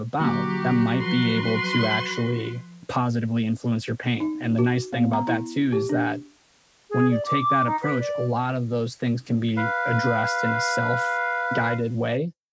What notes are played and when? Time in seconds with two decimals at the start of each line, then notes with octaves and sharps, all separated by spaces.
0.20 D3 F#3 A#3 F#4 G4 A#5
1.00 F3 B4 C6
4.20 D#4
4.58 F#4
4.93 B3
5.13 A#5
5.28 E4
5.73 G4
5.89 D4
6.90 G#4
7.10 D5
7.25 D6
7.39 D6
7.66 D#4
7.82 B4
8.00 D5
9.57 B4 F5